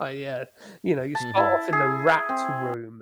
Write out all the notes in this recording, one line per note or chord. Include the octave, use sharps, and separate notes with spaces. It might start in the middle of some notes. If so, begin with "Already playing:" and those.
A5
E4
G#4
C4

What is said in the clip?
right. Yeah, you know, you start off in the rat room